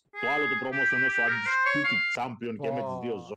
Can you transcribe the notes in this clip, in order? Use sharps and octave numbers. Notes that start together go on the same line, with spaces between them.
G#4
G4
G4
G4
A#4
C5
C#5
F5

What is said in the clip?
το άλλο το promotion ως ο undisputed champion και με τις δύο ζώνες.